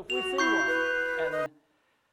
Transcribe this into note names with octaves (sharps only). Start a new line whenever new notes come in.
F#4 F7
E4 C#6 G6 C7
B4
D#5